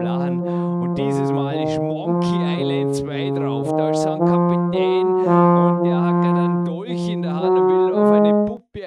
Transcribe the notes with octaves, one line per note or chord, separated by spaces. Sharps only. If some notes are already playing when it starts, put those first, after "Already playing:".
Already playing: F3
F3
C#3
D#3
F3
C#3
C#3
D#3
F3
F#3
F3
F3
F3
F#3
G#3